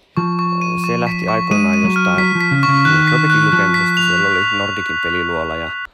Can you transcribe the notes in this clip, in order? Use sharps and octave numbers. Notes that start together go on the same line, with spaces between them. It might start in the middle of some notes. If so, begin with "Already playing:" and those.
F3 C#6
C#6
D#7
C#6
B6
C#6
G#3 D#7
D#7
F#3
F6
F#3 B6
F3
B6
C#3
C#6
C#3
D#3 F#6
B6
F#6
F3 F#6
B6
F7